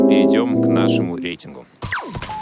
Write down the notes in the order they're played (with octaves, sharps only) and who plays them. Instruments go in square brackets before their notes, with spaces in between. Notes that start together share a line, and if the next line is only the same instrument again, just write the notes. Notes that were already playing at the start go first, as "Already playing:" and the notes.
Already playing: [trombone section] G#3 C#4 E4 G4 [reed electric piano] C4
[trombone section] A#2 G3 B3 E4